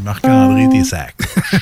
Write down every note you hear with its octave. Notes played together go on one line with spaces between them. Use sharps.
C4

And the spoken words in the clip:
Marc-André, t'es sac.